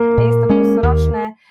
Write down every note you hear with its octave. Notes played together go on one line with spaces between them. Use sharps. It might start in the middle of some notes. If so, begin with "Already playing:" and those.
Already playing: A#3
A#2
G#3 C#4
D#2